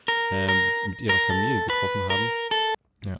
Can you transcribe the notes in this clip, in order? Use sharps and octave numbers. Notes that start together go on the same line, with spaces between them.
A#4
A#4
A#4
A4
B4
A#4
A4